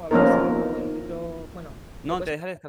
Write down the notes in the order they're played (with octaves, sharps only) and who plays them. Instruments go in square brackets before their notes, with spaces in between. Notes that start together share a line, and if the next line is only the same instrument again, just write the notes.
[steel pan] F3 A#3 B3 C#4 D#4 A#4